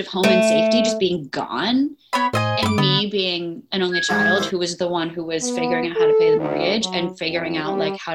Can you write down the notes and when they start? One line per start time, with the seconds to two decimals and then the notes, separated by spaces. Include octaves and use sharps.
0.23 A3
2.13 B3 C#5 B5
2.33 A2 C5 D#5 G#5
2.63 G2 B5 D6
2.78 D3 B3
3.91 G#6
4.09 G#2 F3 G3
4.36 D#2 E4 C5
5.41 B3
5.96 A4
6.38 D2
6.81 F#3
7.24 F2
7.63 G3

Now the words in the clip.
of home and safety just being gone, and me being an only child who was the one who was figuring out how to pay the mortgage and figuring out like how